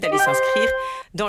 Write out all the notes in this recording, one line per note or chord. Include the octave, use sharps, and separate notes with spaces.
D#5
G4
G5
C5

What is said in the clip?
d'aller s'inscrire dans